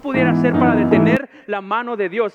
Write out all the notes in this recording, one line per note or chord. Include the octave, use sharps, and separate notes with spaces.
G#2 E3 B3
F#2 E3 B3 D#4
G#2 E3 A3